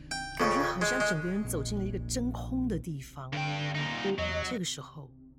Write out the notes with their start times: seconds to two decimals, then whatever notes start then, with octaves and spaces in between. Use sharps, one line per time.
0.11 G5
0.40 F2 C#3
0.81 G#3
1.00 G#3
1.45 A#1
3.33 G2 D3 G5
3.75 A#2 D#4
4.04 G3 G4
4.18 E2 F#3 D#5